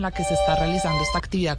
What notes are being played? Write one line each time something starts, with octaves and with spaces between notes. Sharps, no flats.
D5 G5
C6